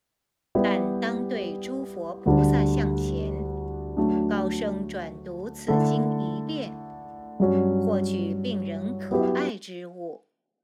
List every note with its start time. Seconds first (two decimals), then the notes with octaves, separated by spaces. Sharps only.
0.55 G3 B3 E4 G4 D5
2.26 D2 D3 G3 D4
3.97 F#3 A3 D4
5.68 D3 A3 E4 A4
7.40 G2 F#3 C#4
9.11 F#3 B3 E4 G4